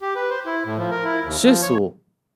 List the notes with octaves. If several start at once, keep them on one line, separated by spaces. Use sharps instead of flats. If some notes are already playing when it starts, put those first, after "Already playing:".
G4
B4
C5
E4
A2
F3
A#4
E4
D#2
F3
C#5